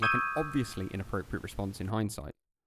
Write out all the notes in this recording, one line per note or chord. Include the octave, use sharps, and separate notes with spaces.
C#6 D#6 E6 G6 G#6 D#7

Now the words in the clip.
like an obviously inappropriate response in hindsight.